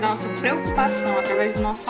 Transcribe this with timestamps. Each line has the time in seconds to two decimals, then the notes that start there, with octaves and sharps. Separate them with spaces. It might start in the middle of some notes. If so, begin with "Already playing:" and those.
Already playing: A#2
0.19 F#3 C#5
0.48 C#4 A#4
0.75 G#3 C5
1.04 D#4
1.32 G#4